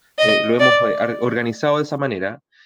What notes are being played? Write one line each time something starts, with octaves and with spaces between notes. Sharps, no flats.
D#5
D5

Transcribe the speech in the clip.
eh, lo hemos organizado de esa manera.